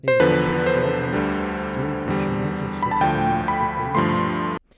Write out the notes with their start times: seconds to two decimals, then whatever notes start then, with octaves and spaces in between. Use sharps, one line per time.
0.08 C5
0.20 E2 D3 F3 B4
0.66 C5
1.13 D2 D3 G3
2.08 E2 D3 G3
2.83 B5
2.91 A5
3.01 D2 D3 F3 A3 G5
3.48 B5
3.95 G2 F3 A3 C6